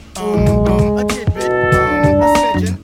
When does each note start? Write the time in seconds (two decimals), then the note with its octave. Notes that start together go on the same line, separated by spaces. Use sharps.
0.21 G#3
1.37 B2 A4
1.88 D4
2.21 A#5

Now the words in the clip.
Um, um, a tidbit, um, a smidgen.